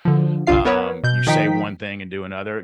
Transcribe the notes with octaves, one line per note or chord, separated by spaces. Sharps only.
D3 F3
G1 C2 D4 F4 F5 C7
B3 A#4 B4 C#5
B2 G6
D#3 F3 D#4 G5 B6